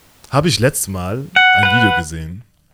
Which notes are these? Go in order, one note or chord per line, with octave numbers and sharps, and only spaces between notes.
F#5
B4 F#5